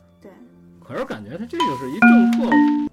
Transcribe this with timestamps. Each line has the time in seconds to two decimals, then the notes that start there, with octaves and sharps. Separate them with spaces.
1.60 B5
2.02 A#3
2.52 D4